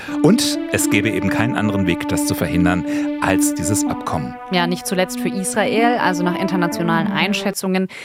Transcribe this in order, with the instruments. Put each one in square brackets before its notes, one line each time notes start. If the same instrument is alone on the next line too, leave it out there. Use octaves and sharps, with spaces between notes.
[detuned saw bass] D4
D4
E4
D4
D4
B3
D4
D4
E4
D4
A3
G3
G3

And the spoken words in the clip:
Und es gäbe eben keinen anderen Weg, das zu verhindern, als dieses Abkommen. Ja, nicht zuletzt für Israel. Also nach internationalen Einschätzungen